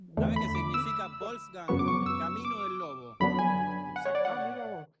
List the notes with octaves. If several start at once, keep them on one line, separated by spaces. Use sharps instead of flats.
E2 D3 A3
B5
D6
E6
F#2 C#3 F#3 B3 C#6
D6
C#6
E6
D6
F#2 D3 F#3 B3 D4 B5
G#5
F#5
C#5
D5
F#5